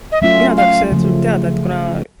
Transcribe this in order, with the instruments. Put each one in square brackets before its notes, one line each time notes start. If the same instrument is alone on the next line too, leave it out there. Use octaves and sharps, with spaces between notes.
[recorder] D#5
[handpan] F#3 A3 C#4 F4 [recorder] E5
[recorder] F5
[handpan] C#3 F3 A3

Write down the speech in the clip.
mina tahaks sult teada, et kuna